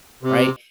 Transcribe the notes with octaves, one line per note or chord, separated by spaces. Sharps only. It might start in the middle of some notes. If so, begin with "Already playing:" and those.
C3